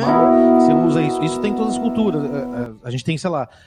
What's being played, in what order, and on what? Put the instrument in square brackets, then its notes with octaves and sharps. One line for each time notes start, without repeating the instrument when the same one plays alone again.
[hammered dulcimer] B2 B3 E4 A#4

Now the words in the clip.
mal, você usa isso. Isso tem em todas as culturas. É, é, A gente tem, sei lá,